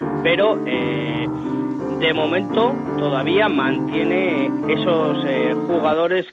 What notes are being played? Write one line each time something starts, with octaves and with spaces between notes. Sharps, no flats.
D#2 D3 G3 A#3 F4
D3 A3 D#4 G4
G1 F2 D#3 G3
F1 D#2 D#3
C3 D#3 G3 D4
D#2 D3 G3 C4
A#2 G3 D4
F2 D3 G3 A#3
D2 D3 G3 D4
G2 D3 A3
D2 C3 D#3 G3
D2 D3 A3
C3 D#3 G3 D4
G1 F2 D#3 A3 D#4
D3 F3 C4 D#4
D3 F3 A#3 D#4 A4
A#1 A#2 F3 A3 D4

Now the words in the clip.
pero eh, de momento todavía mantiene esos eh, jugadores